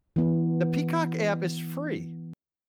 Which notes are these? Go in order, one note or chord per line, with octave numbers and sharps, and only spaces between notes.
E3 B3